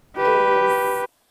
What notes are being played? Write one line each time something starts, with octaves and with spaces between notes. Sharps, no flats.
G4 B4